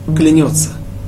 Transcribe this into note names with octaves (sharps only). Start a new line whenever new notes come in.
D#3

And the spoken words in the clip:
клянется.